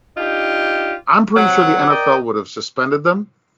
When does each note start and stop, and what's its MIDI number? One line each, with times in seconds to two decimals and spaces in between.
0.17 0.94 62
0.17 0.94 63
0.17 0.94 65
0.17 0.94 67
1.36 1.87 48
1.36 1.87 54
1.36 1.87 78
1.90 2.15 70
1.90 2.15 74
1.90 2.15 75
1.90 2.15 79